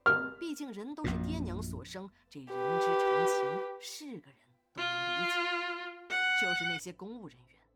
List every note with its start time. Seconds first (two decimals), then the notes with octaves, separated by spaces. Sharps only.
0.06 F6
1.04 A#1 F#2 A#2
2.53 G4 B4
4.78 F4
6.10 F#5